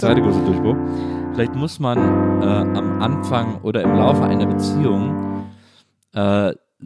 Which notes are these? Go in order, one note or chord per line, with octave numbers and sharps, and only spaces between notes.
F2 D3 F3
G2 F3 C4 D#4
G2 D3 G3 A#3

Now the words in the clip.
zweite große Durchbruch, vielleicht muss man äh, am Anfang oder im Laufe einer Beziehung äh,